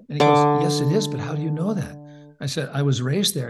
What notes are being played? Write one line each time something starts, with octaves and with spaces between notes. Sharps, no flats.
D3 D6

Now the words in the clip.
And he goes, Yes, it is, but how do you know that? I said, I was raised there.